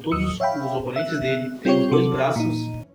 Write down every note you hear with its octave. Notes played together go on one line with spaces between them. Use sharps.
D#2 D#6 E6 C#7
C#5 E5 F5 G5 B5
E5 F#6
G3 C4 F4 G4 C#5
C3 F#4 A4 D6
A#2 D#4